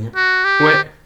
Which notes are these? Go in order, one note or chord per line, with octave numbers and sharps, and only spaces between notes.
F#4
G4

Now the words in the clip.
hein. Ouais,